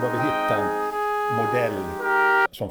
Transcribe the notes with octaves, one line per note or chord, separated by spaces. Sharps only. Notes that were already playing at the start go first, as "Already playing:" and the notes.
Already playing: G#3 C4 D#4
D#5 G5
G#4
G#4
G#3 D#4 G4
G4 A#4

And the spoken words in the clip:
behöver hitta en modell som